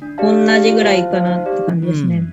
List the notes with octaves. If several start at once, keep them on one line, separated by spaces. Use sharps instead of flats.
D4
G4 D5 F5 A5
D4
G4 D5 F5 A5
F4
C5 F5 A5
F4
C5 F5 A5
D#4
G4 D5 F5